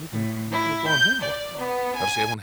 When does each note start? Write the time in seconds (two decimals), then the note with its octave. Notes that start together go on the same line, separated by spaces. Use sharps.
0.11 A2
0.50 E4
0.87 G6
1.20 D5
1.57 B3
1.95 G#5